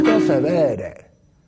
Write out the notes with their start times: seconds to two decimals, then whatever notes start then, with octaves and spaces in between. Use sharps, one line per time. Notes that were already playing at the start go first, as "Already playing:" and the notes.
Already playing: D#4 F#4
0.12 F#4